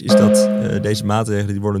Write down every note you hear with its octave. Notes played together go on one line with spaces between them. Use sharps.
G#3 C5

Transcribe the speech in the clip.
is dat deze maatregelen die worden